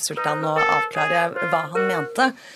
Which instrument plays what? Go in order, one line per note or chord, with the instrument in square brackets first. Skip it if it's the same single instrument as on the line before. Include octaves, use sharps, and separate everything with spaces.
[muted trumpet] D#4 [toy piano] B4
[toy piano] C5
B4
[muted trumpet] A4 [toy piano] A#4
[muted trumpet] G#4 [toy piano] C#5
[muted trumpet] F4 [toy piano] C5
[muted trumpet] F#4 [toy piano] A#4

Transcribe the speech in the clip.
Sultan å avklare hva han mente.